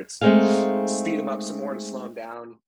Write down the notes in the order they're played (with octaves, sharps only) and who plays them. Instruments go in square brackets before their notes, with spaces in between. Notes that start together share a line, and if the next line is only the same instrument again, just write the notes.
[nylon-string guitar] G#3 A3 C4 D#4 G#4 F5